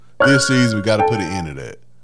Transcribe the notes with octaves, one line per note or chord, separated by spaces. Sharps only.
C#5 F6 F#6
A4 G5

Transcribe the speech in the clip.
This season, we got to put an end to that.